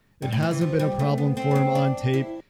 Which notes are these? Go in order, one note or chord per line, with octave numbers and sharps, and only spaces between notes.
G2
A2
F3
E3
F3
G3
A3
B3
C4
B3
C4
D4
E4